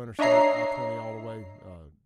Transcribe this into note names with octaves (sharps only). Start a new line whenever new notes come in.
D4 C#5 D#5 E5 A#5 C7